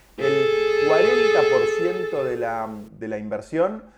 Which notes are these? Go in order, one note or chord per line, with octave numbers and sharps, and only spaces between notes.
G#4 A4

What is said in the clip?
El 40% de la, de la inversión,